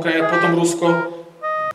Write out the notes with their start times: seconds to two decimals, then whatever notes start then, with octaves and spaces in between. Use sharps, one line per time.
0.21 G#4
0.32 G4
0.87 A#4
1.43 D#5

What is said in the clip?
Ukrajina, potom Rusko.